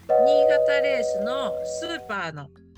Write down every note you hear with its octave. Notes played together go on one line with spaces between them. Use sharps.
B4 C#5 D#5 F#5